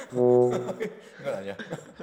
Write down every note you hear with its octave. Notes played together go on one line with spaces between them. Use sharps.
B2